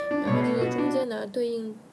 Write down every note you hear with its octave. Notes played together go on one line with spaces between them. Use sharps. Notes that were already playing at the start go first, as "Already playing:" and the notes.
Already playing: D5
D4
B2 C#5
B3
F#4
D4